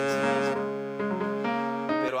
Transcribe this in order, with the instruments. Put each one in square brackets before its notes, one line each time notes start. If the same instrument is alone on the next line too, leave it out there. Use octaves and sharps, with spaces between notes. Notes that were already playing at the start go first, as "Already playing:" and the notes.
Already playing: [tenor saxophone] C#3
[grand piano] G#3
A#3
G#3
A#3
[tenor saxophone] C#3 [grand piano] G#3
[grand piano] G#3
F#3
G#3
A#3
D#4